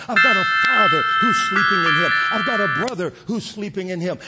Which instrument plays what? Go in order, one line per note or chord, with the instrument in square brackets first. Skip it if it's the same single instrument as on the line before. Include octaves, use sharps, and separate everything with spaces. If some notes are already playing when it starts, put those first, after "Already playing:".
[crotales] E6 F6 G6 A6 C7 E7
E6 G7
F6
D6 F6 F#6 G#6 B6
D6 F6 G#6 A6 D7 G7
A6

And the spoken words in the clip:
I've got a father who's sleeping in him. I've got a brother who's sleeping in him.